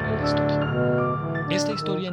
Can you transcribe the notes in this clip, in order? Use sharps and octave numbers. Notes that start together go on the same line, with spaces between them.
A3
D4
B2
E3
D4
D#3